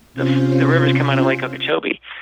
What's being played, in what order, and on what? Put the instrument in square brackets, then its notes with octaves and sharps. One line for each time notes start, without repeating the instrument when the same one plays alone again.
[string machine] C3 C#4 F4 C5